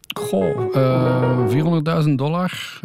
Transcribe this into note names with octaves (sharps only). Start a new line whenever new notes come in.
G#4
G#4
F#4
G#4
F#1 F2 D#3
A#4
A#4
F#4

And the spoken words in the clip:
Goh, uh, 400.000 dollar.